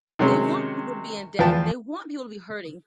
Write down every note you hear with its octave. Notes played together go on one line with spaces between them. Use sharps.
C3 D#3 F#3 G#3 C#4
E2 F3 B4 G5 A5